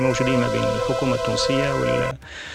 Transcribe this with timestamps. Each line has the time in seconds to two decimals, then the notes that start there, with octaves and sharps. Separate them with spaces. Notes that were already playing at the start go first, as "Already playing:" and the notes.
Already playing: B4 C5
0.10 E5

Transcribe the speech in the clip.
موجودين ما بين الحكومه التونسيه وال